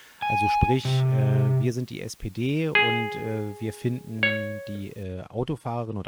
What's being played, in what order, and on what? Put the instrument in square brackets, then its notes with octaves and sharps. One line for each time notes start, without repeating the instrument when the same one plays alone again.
[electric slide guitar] G#5
C3
[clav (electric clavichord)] G#4
C#5